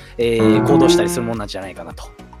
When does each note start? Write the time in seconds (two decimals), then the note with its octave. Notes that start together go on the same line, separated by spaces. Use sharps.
0.39 A2
0.54 B2
0.67 E3
0.82 F3